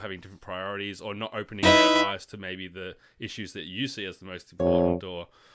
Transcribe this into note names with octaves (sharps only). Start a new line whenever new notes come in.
D#4 E4 B4 D#5 E5
F2 C#5